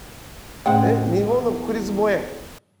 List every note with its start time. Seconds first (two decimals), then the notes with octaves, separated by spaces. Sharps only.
0.66 A2 C#3 G#3 C4 F#5 G5
1.26 E2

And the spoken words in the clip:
ね、日本の国立墓園、